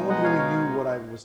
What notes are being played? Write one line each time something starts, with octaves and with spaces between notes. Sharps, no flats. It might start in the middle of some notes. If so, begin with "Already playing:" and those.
Already playing: B2 G#3 D#4
D#5 F#5
C#5 F5
C#5 F5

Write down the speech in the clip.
one really knew what I was